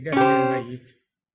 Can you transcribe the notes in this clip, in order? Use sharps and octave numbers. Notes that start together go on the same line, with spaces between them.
C#4 G4 C5